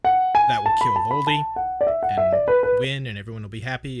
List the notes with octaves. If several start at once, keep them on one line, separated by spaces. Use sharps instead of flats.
F#5
G#5
A5
B5
A5
B5
A5
F#5
D5
E5
F#5
E5
D5
B4
B4